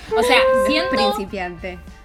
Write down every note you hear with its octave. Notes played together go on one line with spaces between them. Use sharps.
A4
B4
C5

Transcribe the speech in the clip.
O sea, siento. principiante.